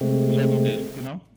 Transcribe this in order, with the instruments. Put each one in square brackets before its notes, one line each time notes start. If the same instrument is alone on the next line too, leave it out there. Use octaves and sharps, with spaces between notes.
[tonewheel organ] C3 G#3 A3 C4